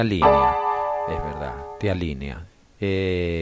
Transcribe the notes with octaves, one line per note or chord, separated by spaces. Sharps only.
G#4 D5 F#5 A5 B5 D6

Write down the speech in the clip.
alinea, es verdad, te alinea.